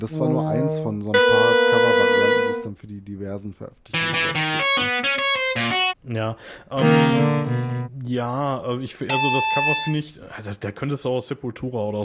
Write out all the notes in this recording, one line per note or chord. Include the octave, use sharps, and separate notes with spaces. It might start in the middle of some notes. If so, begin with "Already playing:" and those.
D#3
A#3 B3 A#4 B4
E3
E3
D#3
C#5
B3
C#4
C#5
C5
A#2
F#4
D#3 A#3
D3
B2
A5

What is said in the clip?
Das war nur eins von so ein paar Cover-Varianten, die es dann für die diversen Veröffentlichungen, glaube ich, gibt. Ne? Ja, ähm, ja, äh, ich also das Cover finde ich, da, da könntest du auch Sepultura oder